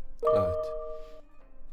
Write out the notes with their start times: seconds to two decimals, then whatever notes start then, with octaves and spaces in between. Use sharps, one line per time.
0.23 A#4 D#5 D6